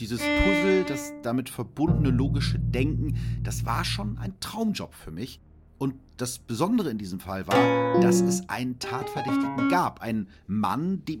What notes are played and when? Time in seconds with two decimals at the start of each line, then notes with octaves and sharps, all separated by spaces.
0.20 D4
1.88 A1 A#2 D#3 F3
7.51 A#2 C#4 B4
7.94 F#3 F4
8.83 G4
9.01 G#4
9.17 G#5
9.28 C#4
9.43 C#3
9.58 C#4